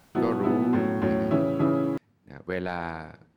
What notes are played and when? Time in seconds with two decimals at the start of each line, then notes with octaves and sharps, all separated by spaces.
0.15 B2 F#3 B3 E4
0.43 B2 F#3 B3 E4
0.73 A2 F#3 C#4
1.02 A2 F#3 C#4
1.31 C#3 E3 C#4 E4
1.59 C#3 E3 C#4 E4